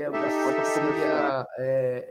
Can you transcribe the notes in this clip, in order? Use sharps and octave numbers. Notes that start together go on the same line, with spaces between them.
D#4 G4 A4 E5